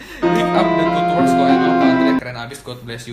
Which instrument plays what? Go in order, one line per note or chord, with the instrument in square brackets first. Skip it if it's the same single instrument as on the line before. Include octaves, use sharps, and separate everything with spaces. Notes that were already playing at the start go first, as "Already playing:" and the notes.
[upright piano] F3 [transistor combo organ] D#4
[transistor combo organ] D#4
[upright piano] G#3 [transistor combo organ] E4
[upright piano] F3 [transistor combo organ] F4
[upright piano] C3
[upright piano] C4 [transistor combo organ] F#4
[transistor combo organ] F4
[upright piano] C4 [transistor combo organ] E4
[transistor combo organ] E4